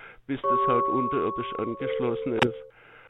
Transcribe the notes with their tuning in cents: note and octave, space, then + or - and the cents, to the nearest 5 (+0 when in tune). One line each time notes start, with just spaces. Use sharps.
G4 +0 C#5 +0 C#6 +0
A4 +25 C5 +0